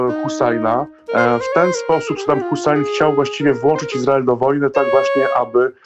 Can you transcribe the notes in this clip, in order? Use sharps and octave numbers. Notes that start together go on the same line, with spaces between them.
D#4
A#4
C5
A#4
C5
C#5
C5
A#4
A#4
G#4
G4
G#4
G4
F4
G#4
A#4
C5
A#4
G#4
C#5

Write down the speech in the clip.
e, Husajna. E, w ten sposób Saddam Hussein chciał właściwie włączyć Izrael do wojny, tak właśnie, aby